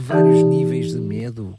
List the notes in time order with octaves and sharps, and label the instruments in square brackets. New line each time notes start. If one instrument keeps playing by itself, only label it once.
[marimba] E3 D#4 G4 D5 A5